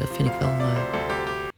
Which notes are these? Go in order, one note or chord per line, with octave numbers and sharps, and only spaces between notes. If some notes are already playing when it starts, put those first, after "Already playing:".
Already playing: C3 C5
F3
D2 F5
C3 E5
C3 D5
D2 C5
D2 A4
D2 G4
G4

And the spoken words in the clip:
Dat vind ik wel. eh,